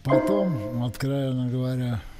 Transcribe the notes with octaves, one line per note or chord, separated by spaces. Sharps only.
D#4 C5 E5 C6 C7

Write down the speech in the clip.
Потом, откровенно говоря,